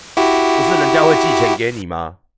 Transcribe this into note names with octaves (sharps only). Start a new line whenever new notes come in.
E4 F#4 G4